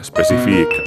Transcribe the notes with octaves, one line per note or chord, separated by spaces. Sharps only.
D#5
B2
A#4
E7